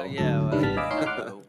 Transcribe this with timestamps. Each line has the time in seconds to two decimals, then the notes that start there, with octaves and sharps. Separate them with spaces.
0.18 D2 G#2 F#3 A4
0.52 C2 D#3 G3 D4 B4
0.63 G#1 G3 B3 A5 F6 B6
0.77 D#5 F5 G#5 B5 D6 E6
0.91 D#4 C#5 F5 G#5 C6
1.06 F#5 C6 D6 F6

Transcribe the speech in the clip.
Uh, yeah, well, yeah, no, no.